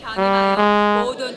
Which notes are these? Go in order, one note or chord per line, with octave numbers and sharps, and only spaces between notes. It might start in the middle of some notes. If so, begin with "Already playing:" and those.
G3
G#3